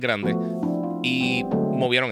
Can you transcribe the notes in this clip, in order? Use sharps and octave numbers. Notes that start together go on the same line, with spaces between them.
F3 A3 B3 F#4
F3 C4 D4 E4
F4
G3 B3 C4
D3 F#3 G#3 A3 C4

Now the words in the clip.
grande. Y movieron